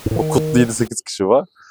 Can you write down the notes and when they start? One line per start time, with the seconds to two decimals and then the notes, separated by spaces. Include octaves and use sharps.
0.06 G#2
0.11 A2
0.16 E3
0.21 D#3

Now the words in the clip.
O kutlu 7-8 kişi var.